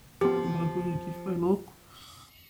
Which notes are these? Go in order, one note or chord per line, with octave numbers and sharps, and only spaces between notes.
F3 B3 G4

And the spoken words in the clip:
o bagulho aqui foi louco.